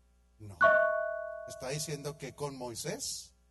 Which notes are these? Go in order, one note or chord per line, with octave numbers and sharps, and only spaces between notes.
D#5 E5 C#6 F#6